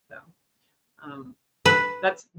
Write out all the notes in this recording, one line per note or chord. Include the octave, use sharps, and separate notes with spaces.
B4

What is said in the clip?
them. Um, that's